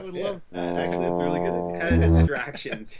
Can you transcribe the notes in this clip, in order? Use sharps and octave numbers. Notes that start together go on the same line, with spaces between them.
F2
E2